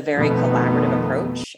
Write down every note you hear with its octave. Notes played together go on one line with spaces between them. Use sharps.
F2 B2 D#3 A3 B3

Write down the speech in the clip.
very collaborative approach